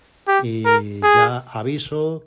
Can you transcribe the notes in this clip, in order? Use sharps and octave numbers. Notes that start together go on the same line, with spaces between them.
G4
A#4
G#4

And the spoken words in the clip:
Y ya aviso